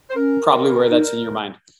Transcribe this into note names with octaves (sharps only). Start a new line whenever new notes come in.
C5
C#4 A#4
D#4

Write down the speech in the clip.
probably where that's in your mind.